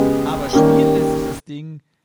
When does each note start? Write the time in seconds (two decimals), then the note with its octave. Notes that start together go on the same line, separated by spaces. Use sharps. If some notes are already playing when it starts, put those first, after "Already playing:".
Already playing: C#3 G#3 B3 G4 B4
0.53 D#3 G3 A#3 C#4 G4